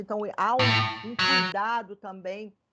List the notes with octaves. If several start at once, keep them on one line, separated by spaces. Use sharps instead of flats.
A2
F#3